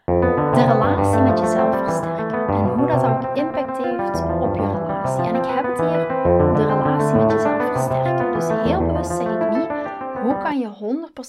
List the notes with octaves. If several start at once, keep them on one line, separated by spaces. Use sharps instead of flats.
F2
B3
D3
C3
B3
G2
G2
A3
F3
A3
C4
G3
E3
E3
A3
B3
G2
B2
B2
C3
C4
C4
C4
C4
C4
F4
G3
E2
F3
G2
G2
E3
G3
C3
F3
C4
B4
B3
E3
B4
C4
F2
D3
D3
C4
D3
A3
A2
A3
D4
B3
C3
C3
F4
B3
E3
A3
E2
E2
F3
F3
A3
E4
A4
D4
G4
C4
B3
G3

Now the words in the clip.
de relatie met jezelf versterken. En hoe dat ook impact heeft op je relatie. En ik heb het hier de relatie met jezelf versterken. Dus heel bewust zeg ik niet hoe kan je